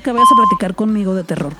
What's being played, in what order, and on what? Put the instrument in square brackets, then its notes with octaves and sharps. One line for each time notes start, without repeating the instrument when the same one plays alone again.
[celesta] C6